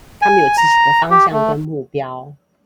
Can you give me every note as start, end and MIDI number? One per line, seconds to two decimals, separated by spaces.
0.22 0.56 80
0.57 1.02 82
1.11 1.26 67
1.32 1.52 57